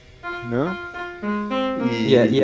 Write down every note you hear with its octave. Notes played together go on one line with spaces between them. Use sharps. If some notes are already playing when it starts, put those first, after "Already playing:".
F4
F4
F4
G#3
C4
A#3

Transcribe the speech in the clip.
Né? E... E, é, e...